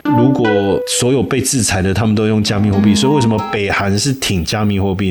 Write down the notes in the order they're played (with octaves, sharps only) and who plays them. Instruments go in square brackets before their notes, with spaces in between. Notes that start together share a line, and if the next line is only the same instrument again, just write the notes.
[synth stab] D4
B4
[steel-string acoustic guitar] D#2 B2
G#3 A#3
[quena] A#5
[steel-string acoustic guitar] G#4 G5 [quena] E6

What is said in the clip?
如果所有被制裁的他们都用加密货币，所以为什么北韩是挺加密货币？